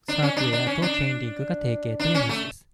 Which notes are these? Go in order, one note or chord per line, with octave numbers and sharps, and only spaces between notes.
D4
C#4
D4
D4
C#4
D4
D4
C#4
A3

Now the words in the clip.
スタークウェアとチェーンリンクが提携というニュースです。